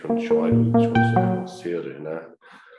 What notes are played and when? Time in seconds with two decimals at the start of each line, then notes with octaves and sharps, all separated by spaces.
0.10 A#3
0.31 A#3
0.52 A#2
0.74 A#3
0.95 A#2 G5
1.16 F#3 F#5